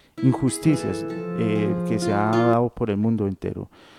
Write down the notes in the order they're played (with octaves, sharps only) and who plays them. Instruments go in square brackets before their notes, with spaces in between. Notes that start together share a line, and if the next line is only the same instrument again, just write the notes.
[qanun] E4
G#4
[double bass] E3
[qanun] G#4
A4
[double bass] F3 [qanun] A4
[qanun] G#4
F4
F4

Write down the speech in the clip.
injusticias eh, que se ha dado por el mundo entero.